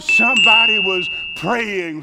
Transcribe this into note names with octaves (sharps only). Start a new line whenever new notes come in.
E7
F7
E7
F7